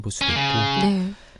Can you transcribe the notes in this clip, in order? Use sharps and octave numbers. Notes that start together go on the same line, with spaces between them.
C#4
A#3
C#3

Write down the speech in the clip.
볼 수도 있고. 네.